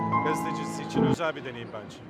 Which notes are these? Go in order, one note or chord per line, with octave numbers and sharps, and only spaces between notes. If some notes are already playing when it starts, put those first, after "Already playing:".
Already playing: A2 E3 G#5 B5
C6
C3 E3 A3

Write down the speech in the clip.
gazetecisi için özel bir deneyim bence.